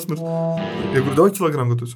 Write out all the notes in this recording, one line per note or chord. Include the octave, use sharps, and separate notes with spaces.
E3
G2 A#2 D3 G3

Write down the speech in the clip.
смерть. Я говорю, давай килограмм готовить.